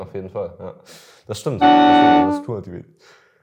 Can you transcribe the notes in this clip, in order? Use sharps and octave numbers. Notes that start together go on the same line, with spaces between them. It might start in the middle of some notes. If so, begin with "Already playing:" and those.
E2 F#3 D4 F#5